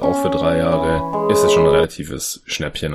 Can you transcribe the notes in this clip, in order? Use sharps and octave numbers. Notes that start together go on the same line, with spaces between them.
C#4
E3
G#3
B5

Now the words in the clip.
auch für drei Jahre, ist es schon ein relatives Schnäppchen.